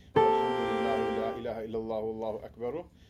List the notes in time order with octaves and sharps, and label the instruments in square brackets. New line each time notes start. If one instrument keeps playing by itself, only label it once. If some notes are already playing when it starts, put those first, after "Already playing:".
[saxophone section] A#3 C4 G4 [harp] A4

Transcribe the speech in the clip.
والحمد لله ولا إله إلا الله والله أكبر